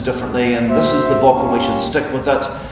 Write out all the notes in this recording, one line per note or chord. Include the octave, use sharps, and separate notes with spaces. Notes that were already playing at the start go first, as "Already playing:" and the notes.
F#4 C5 E5
A#3 C#4 F4 G4